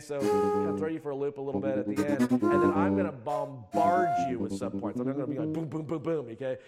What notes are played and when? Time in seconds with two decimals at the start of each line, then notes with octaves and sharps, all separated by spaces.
0.21 G#2 G#4
0.32 G2
0.42 G2
0.54 G2
1.54 G2
1.65 G#2
1.75 G#2
1.86 G#2
1.97 G2 D#4
2.08 G#2 D4
2.19 B2 B3
2.30 B2 C4
2.41 G#2 F4
2.53 G2
2.63 G2
2.75 G2
3.30 D#5
3.74 G#2 F5
3.84 G2
3.96 G#2
4.18 F2
4.29 F2
4.39 G2
4.50 G2
4.61 G2
4.73 G2
4.83 G#2
4.95 B2
5.05 C3
5.16 D3
5.27 D3
5.38 D#3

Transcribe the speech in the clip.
So kind of throw you for a loop a little bit at the end. And then I'm going to bombard you with sub points. I'm going to be like boom, boom, boom, boom, okay?